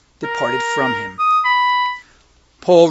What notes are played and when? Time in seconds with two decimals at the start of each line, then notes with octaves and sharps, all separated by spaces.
0.24 A#4
1.19 D#6
1.45 B5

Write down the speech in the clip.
departed from him. Paul